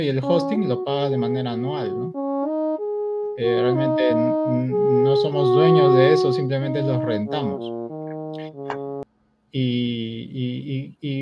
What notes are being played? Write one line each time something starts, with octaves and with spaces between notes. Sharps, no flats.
C#4
F#4
G#4
F#4
C#4
D#4
G#4
F#4
D#4
G#4
F#4
D#4
C#3
A#2
D#3
C#3